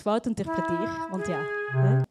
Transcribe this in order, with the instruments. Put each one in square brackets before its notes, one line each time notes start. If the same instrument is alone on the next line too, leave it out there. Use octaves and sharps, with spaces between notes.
[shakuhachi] E4
G#4
[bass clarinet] C3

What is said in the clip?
fout interpreteer. Want ja, hè,